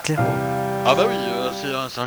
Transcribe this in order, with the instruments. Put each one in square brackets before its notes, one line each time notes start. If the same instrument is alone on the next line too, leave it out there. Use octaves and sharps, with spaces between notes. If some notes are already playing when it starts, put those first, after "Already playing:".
[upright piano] E2 C3 [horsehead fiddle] G3 [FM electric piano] F5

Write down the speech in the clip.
clairement. Ah bah oui, euh, c'est un, c'est un